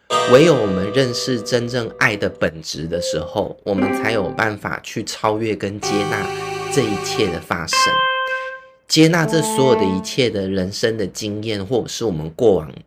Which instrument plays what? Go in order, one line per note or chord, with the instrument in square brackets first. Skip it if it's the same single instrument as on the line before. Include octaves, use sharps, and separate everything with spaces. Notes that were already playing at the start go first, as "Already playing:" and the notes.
[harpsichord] B2 A#3 G4 D#5 E5 A#5
[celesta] C5
[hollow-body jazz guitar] C4 G4
[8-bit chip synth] G#1 F#4 G4
[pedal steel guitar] C5
[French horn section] A3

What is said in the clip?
唯有我们认识真正爱的本质的时候，我们才有办法去超越跟接纳这一切的发生，接纳这所有的一切的人生的经验，或者是我们过往。